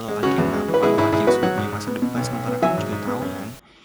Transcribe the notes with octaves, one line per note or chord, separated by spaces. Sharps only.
G#3
C#3 C#4 F#4
E2
G#3
E3
B4
G#3 E4 G#4
G#2 E4 G#4
G#2 E4 G#4
B3 F#4 B4
F#3 C#5 F#5
G#2
G#2
B3
B2
B1
B1
B3
F#3 E5 G#5
G#2
G#2
B3
F#2